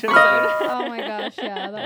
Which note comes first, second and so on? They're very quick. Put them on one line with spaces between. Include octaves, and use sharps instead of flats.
C#6 B5 F6 D#5